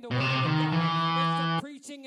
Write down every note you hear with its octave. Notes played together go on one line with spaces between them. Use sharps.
B2
C3
D#3
E3